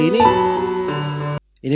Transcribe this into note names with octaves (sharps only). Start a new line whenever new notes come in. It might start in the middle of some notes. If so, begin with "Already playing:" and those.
Already playing: B3
A5
F#3 B5
F#3
D3
D3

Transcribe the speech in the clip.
ini ini